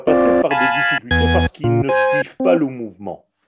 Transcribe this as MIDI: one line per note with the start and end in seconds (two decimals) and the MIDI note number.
0.07 0.42 60
0.07 0.42 65
0.07 0.42 74
0.51 0.98 77
0.51 0.98 80
0.51 0.98 81
0.51 0.98 83
1.11 1.46 40
1.11 1.46 59
1.11 1.46 80
1.11 1.46 92
1.64 1.81 46
1.64 1.81 65
1.89 2.22 72
1.89 2.22 80
2.40 2.57 60